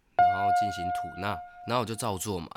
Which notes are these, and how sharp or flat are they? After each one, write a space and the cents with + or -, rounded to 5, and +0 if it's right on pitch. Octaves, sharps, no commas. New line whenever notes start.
F5 +30